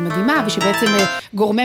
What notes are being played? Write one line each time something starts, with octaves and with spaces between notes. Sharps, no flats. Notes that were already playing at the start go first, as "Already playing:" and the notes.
Already playing: D4
A3
E3
E4 A#5
A5
C4 G5
F5